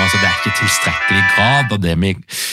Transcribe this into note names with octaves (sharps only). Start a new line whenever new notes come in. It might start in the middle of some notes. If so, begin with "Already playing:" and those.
Already playing: F#4 B4 D5 F#5
D4 F#4 B4 E5
E4 G4 B4 D5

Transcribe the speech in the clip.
Altså, det er ikke tilstrekkelig grad av det vi